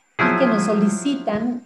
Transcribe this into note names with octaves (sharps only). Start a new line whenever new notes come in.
F3 F#3 E4 G#4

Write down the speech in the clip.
y que nos solicitan